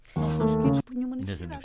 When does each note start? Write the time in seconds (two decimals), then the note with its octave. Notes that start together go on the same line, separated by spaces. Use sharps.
0.16 D#2
0.40 A3
0.64 C#3